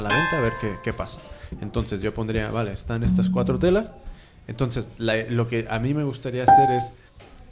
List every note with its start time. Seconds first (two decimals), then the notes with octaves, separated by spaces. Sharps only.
0.10 C5 G#5 A5
1.52 F4
3.04 D2 F#3
6.48 G5